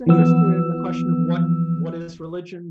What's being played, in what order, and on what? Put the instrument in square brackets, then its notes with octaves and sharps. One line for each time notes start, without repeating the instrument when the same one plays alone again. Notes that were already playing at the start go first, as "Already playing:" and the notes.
[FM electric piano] E3 F3 B3 E6